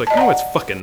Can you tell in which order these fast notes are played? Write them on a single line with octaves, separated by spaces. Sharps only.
A5 D#5 D5 A#5 F#5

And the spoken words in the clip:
like, no, it's fucking